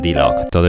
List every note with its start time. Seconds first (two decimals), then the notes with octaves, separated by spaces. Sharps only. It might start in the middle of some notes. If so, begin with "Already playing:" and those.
Already playing: C4
0.16 D5 F5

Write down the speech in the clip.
D-Log. Todo